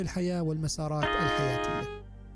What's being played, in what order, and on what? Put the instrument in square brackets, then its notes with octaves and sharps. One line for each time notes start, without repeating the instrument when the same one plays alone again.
[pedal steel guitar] D#4 F4 D#5 [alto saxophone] G#4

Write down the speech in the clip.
الحياة والمسارات الحياتية